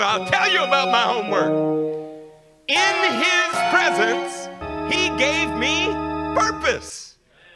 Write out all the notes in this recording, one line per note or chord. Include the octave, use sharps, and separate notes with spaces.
F#3 F#5 D#6
F#3
D#3
F4 E5 G#5
F#3 F4 F#5 A5
C#4 G5
D#2 D#4 G#4 E5 A5 D#6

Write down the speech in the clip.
I'll tell you about my homework. In His presence, He gave me purpose.